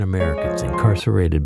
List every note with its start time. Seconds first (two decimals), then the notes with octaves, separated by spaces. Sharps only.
0.20 G#3 C#5
0.38 D#5
0.44 F3
0.67 F3
0.73 C6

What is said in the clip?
Americans incarcerated